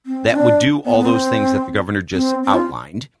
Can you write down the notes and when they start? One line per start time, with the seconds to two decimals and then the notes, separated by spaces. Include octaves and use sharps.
0.06 C4
0.30 C4
0.36 D4
0.85 B3
1.00 B3
1.05 C4
2.14 C4
2.44 C4
2.54 F4